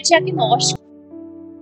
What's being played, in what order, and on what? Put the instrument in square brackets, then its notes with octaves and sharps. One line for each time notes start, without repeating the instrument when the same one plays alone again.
[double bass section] C#3 E3 [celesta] F#4
[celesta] F#5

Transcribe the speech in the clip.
diagnóstico,